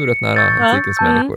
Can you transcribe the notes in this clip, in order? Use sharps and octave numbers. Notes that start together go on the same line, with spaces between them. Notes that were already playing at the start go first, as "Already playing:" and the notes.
Already playing: C#7
C#6 E6 G6 A6
A5 E6 G6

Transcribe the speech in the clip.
du rätt nära antikens ja. människor.